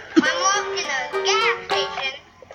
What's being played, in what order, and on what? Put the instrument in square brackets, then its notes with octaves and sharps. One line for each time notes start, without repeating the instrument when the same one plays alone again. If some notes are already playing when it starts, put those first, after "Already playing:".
[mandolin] D4 [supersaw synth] C5
[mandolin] G4 A#4 D#5
D4
G4 A#4 D#5
[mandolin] F#4 [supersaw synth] A#4
[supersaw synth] G4 [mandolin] A4 C#5 F5